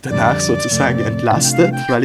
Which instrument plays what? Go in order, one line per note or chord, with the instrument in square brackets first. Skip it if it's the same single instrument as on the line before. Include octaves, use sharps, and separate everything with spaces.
[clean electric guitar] F2 D3 G3 [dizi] D5
[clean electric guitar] F2 C3 A3 C4
[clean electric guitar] C3 A3 D4 F4 [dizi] D5
[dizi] G5
F5
G5